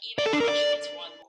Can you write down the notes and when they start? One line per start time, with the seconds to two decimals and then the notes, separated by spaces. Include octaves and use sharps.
0.18 D5
0.26 A4
0.33 D4
0.40 A#4
0.48 D5